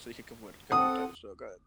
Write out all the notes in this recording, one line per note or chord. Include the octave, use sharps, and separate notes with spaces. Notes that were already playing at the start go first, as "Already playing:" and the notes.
C4 A4 F#5 D#6